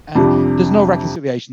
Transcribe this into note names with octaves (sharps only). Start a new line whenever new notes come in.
F2 C3 G3 D4